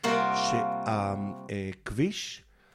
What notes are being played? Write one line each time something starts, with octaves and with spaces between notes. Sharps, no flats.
C3 G3 A#3 F4 F#4